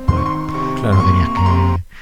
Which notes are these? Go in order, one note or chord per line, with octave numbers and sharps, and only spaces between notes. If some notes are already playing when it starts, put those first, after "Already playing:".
Already playing: C4
D#3 C6
C#6
C6
C3 C#6
C6
A#3 C#6
A#5
C3 C6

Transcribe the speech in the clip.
pues no tenías que